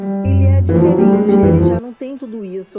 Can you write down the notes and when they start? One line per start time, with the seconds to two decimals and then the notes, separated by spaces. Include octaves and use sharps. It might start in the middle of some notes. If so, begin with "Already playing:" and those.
Already playing: G3
0.25 F#2
0.69 E3
0.76 F3
0.83 F#3
0.98 G3
1.13 G#3
1.29 G3
1.42 F2 E3
1.57 F3